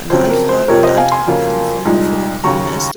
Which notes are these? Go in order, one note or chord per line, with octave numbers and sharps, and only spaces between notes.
F2 C#3 F#3 C4 C5
A#4
C5
F2 C3 F3 A#4 C#5
C5 D#5
F5 G#5
G#5 C6
F2 C#3 F#3 A#3 F4
C2 A#2 F3 G#3 D#4
D#2 C#3 F#3 A#5 C#6